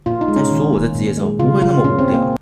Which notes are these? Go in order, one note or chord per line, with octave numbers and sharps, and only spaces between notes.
A#2 F4
D#4
G#3
C#4
D#3
A#3
A#2
G#3
C#3 F4
C#3 F4
A#2 C#4
C4
A#2
A#3